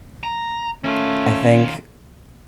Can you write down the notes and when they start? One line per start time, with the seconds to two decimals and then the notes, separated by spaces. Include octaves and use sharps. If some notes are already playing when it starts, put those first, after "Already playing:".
0.23 A#5
0.84 D#3 A3 C#4 F4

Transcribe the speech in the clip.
i think